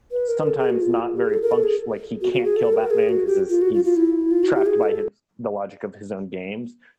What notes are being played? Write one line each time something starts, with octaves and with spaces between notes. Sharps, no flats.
B4
A#4
A4
G#4
F#4
F4
G4
G#4
A4
A#4
A4
G#4
F#4
F#4
G#4
A4
A#4
G#4
F#4
G4
F4
F#4
F4
F4
E4
F4
F#4
G4
G#4
A4